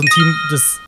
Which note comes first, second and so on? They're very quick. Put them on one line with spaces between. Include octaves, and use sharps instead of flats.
D#7 A#6 D#6 G7 F6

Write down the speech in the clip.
ein Team, das